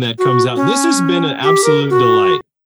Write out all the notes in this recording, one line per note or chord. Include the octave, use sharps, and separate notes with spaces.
F#4
C#4
G4
A#4
F#4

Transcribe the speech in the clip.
that comes out. This has been an absolute delight.